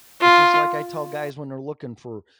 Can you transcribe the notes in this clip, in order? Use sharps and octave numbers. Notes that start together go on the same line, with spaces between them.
F4